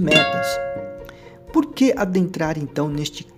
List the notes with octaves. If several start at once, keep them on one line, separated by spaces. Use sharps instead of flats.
C#5 F5